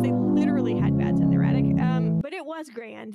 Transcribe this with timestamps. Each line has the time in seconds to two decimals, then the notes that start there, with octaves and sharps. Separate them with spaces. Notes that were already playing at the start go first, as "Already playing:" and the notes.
Already playing: A#2 G3 B3 D4 F4
0.78 E2 C#3 F3 G#3 C#4
1.78 A2 E3 A3